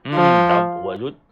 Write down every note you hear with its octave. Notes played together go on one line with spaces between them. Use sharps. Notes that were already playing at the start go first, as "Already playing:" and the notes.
F3